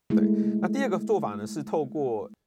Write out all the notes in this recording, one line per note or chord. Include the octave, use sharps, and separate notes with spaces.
G#3 A3 E4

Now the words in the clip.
对。那第二个做法呢，是透过